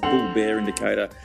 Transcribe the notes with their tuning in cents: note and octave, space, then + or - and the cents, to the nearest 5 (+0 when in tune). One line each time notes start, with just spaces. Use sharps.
D3 -5 C4 -5 F#5 +0